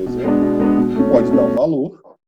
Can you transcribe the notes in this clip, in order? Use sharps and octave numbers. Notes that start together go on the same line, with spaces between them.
B2
G#3 B3 D4
B2
G#3 B3 D4
B2
A3 C#4
B2
A3 C#4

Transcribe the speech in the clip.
exemplo, pode dar um valor